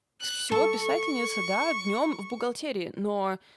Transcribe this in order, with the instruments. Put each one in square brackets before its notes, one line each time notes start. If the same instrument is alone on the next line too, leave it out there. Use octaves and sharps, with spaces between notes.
[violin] F#6
[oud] A4 [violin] C#6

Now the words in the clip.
все, писательница, да, днем в бухгалтерии, но